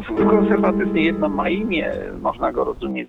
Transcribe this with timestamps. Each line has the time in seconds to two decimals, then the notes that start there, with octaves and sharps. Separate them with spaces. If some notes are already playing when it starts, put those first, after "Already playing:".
0.17 G3 G#3 E4 A4